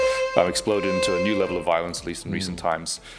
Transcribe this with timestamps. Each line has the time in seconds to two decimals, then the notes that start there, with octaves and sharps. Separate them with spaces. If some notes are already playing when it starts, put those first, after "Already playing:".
Already playing: C5
0.72 C5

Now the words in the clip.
um, exploded into a new level of violence, at least in recent times.